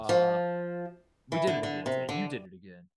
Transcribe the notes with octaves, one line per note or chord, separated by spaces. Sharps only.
F3
E3
D3
D3
C3
D3